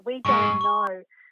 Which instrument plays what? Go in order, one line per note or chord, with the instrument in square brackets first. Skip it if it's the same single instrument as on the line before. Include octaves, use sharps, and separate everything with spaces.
[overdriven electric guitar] G#2 [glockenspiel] C#6
[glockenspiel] C#6